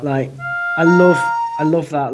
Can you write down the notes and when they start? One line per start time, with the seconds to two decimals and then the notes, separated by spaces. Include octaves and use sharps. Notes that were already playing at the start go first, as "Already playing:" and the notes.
0.40 F5
0.86 A#5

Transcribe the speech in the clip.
Like I love, I love that.